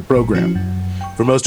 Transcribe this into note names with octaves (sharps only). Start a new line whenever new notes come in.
G#1 A#2
F3 C4 C#4 E4 F#4
F#2
G5 C#6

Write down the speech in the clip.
program. For most